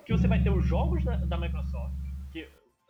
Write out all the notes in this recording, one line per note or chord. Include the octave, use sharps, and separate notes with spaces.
C#2 B2 E3 F#3